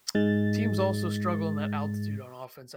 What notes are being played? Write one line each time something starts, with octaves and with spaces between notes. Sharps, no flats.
G#2 G#3 A6